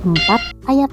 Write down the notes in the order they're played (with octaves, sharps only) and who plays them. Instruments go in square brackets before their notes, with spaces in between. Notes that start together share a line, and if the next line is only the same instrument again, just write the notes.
[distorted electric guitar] F5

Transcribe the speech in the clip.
4 ayat